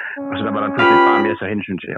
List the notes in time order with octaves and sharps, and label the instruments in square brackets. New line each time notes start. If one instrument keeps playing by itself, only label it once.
[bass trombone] C#4
[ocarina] F4 [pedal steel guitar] G4 B4 F5 [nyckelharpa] B5